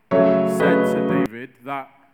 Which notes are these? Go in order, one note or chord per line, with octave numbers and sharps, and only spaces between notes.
C#3 F#3 A3 C#5 E5
C#3 F#3 A3 B4 D#5
C#3 F#3